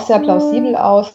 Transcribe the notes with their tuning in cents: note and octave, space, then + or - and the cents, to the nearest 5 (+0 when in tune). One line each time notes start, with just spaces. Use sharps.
D4 +15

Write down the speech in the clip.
sehr plausibel aus,